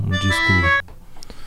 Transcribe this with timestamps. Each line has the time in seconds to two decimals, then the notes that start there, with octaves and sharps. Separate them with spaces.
0.12 D5
0.30 E4
0.63 C#5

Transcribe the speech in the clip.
um disco